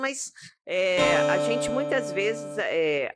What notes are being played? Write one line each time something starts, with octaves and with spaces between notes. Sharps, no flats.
D3 C4